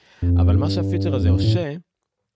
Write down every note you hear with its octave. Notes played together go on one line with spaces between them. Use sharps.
F2
G2
F2
G2
A2